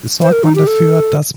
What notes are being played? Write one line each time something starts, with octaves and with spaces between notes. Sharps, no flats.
C5
A#4
D#4
G4
A4